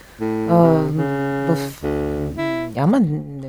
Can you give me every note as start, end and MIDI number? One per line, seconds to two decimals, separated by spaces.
0.20 0.61 45
0.63 0.88 48
0.97 1.67 49
1.83 2.31 38
2.37 2.65 64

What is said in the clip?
А, в... Няма...